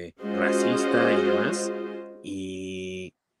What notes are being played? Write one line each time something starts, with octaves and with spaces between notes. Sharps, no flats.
G#3 C#4 F4 F#4 C5 D#5